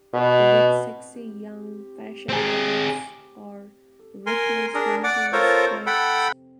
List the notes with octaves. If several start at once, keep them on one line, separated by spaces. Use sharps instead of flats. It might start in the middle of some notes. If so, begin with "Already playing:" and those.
B2
C4 G#4
A#4 G#5 C6
D4 G#4 A#4
D5 F#5 D6
F4 A4 A#4 C5 C#5
A4 F#5 G5 B5